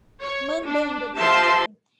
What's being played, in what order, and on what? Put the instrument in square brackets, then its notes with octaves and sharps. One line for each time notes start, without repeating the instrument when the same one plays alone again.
[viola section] C#5
D4
F3 G4 E5 A5 C6